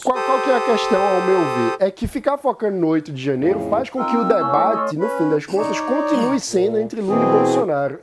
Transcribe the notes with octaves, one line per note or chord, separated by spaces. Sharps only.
G4 A4 C5 D#6
F2 A2 C#3
C4 D#4 F4 A#4 G5 E6
A3 A#3 C#4 E4
F4 C#5 D#5 C#6
C#4 B4
D#4 C#5 D5
A#2
B2 E3 C4 G#4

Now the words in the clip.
Qual, qual que é a questão, ao meu ver? É que ficar focando no 8 de janeiro faz com que o debate, no fim das contas, continue sendo entre Lula e Bolsonaro.